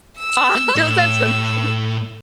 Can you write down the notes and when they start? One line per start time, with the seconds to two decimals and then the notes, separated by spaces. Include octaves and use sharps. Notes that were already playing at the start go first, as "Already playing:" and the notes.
0.17 E6
0.76 A2